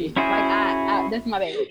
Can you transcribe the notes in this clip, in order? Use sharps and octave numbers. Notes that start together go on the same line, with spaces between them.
C#4 E4 F#4 G#4 C5